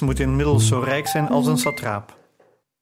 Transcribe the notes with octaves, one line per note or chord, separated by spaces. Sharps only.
C2
A2
C6
G5
B3
C7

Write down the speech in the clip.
moet inmiddels zo rijk zijn als een satraap.